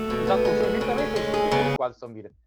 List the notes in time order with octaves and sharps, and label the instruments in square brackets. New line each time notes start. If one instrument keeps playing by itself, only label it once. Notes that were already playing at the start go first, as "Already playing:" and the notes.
Already playing: [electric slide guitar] A3 [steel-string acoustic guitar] F#4
[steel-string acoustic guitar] B2
B3
G#3
F#4
C#3
C#4
G#3
G#4
[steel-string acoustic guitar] C#3 [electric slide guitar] B3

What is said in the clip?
Exato. O Joinville também fez isso depois com o Alisson Mira.